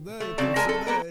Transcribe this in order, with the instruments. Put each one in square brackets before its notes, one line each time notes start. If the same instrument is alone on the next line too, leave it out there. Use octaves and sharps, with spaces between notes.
[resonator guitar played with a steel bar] A3
C#3 C4 D5 A5
G#3 A#4 G#5 A5
A4
A#3 B3 A#4